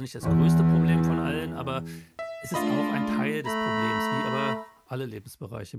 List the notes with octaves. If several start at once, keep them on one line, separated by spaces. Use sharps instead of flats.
E2 E3
E5
G#3 A3 D4 F4 D#5 B5
A3 A#5 B5